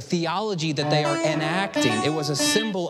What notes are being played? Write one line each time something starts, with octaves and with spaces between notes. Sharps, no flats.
D3
E4
E2
D4
F#4
D4